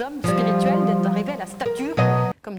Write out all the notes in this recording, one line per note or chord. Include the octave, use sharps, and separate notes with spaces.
F3 G3
A#4
B2 F#3 D#5